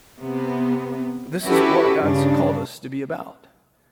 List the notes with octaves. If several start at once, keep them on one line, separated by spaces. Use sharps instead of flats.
C3 B3
C#4 E4 F#4 G4 A4 B4
G2 C#3 D4